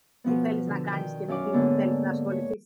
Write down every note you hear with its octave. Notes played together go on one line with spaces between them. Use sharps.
B2 F3 B3
D3
D#3 G5
F#2 C#4 F5 D6
G#2 D3 A#3 B3
C#5